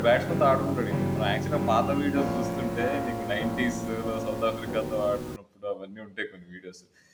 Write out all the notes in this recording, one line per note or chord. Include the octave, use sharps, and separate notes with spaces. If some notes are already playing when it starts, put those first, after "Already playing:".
Already playing: G1 F#2 C#3 E3 G3
G1 F#2 C#3 E3 G3
G1 F#2 C#3 E3 G3
G1 F#2 C#3 E3 G3
A#1 A2 F3 A#3 C#4
A#1 A2 F3 A#3 C#4
A#1 A2 F3 A#3 C#4
A#1 A2 F3 A#3 C#4
D#2 D3 F#3 B3 D#4